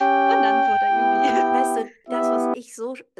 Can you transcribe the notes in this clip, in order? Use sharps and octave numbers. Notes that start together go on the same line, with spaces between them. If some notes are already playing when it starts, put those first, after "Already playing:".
Already playing: C#4 G4 G5
B3 E4 G4
B3 E4 G4 E5